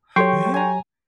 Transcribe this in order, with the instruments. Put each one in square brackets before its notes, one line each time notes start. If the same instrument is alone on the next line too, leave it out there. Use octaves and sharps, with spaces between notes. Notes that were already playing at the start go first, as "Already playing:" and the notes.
[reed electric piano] F#3 G4 C#5 [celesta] A4 C6 C7 [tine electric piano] G5 C#6
[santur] G#5 A#5